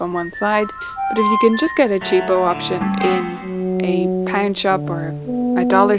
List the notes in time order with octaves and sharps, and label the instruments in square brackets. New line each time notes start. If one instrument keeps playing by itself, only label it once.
[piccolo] A#6
A6
C6
E6
F6
G5
C6
A6
A#6
[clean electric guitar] F#3 A3
A2 D3
[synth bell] G3 A3 C#4
[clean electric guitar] B3 F#4 C5 [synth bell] G5 D#6 E6
[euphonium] F#3
D3
B3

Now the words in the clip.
on one side. But if you can just get a cheapo option in a pound shop or a dollar